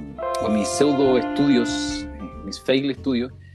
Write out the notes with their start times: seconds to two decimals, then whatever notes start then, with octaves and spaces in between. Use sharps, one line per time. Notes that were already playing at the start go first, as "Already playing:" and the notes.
0.19 F4 C5 E5
0.99 D4